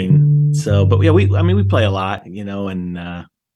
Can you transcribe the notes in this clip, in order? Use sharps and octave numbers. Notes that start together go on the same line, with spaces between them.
D3
G2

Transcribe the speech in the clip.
mean, so, but yeah, we I mean, we play a lot, you know, and uh,